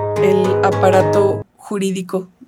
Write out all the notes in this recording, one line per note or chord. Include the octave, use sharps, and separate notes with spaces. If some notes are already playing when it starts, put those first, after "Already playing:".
Already playing: G#2 D#4
D#3 G#3
G#2 B3
G#2 C#4
D#4
D#3
E4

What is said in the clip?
el aparato jurídico